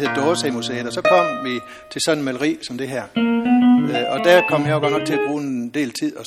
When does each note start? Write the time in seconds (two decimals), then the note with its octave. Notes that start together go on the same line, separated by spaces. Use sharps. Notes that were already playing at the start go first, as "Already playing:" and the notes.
0.05 A#2
1.05 D#5
3.16 A#3
3.45 B3
3.62 B3
3.78 D3
3.94 F5
4.18 A3
4.38 A5
4.49 D3
4.65 C#3
4.83 G#4
4.97 D#4
5.12 G#4